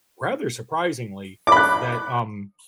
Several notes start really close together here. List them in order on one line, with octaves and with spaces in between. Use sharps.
D6 B5 F#6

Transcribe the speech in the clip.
rather surprisingly, that um,